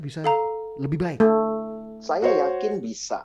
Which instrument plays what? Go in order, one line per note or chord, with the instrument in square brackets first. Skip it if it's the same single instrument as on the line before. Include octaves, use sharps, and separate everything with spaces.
[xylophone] A4 F5 A#5
[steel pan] A3
[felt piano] F#4 C5 C#5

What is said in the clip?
bisa lebih baik? Saya yakin bisa.